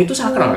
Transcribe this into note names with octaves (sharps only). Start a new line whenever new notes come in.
C4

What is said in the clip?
itu sakral